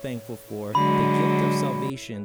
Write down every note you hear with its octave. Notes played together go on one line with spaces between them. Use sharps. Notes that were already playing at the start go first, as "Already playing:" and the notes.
D3 F#3 G#3 B5